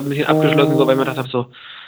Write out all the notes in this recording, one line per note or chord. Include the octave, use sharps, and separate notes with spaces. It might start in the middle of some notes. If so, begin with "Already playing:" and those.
D#3